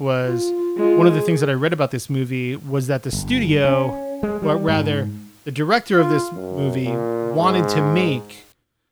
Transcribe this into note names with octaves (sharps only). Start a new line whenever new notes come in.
F4
G#3 F4
G#4
G1
C#4
G#3
G3
G#2
F4
F#2
A#2
G#2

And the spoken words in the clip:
was one of the things that I read about this movie was that the studio, or rather, the director of this movie wanted to make